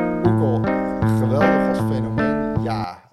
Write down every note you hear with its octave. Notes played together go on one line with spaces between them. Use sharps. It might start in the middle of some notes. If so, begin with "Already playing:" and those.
Already playing: F3 A#3 D#4
A2
G3 C4 D#4
A2
G3 C4 D#4
A2
A3 D4
A2